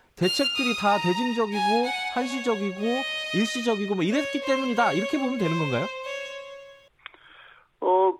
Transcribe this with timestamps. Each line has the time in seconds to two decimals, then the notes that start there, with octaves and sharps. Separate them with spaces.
0.23 F6
0.56 D#6
0.88 A#5
1.53 G#5
1.85 F#5
2.17 C#5
2.82 D#5
4.11 C#5
4.43 C5
4.76 C#5
5.41 C5
6.05 C#5